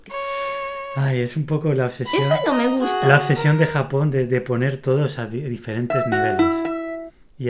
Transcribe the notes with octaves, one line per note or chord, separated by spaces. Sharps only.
C#5
B5
D#5 A#5
F#4 G#4
A#4
E5
F#4
E4
E5